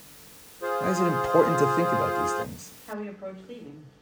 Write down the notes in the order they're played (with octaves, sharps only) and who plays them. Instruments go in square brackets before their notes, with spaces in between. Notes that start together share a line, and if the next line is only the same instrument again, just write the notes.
[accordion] F4 G#4 C5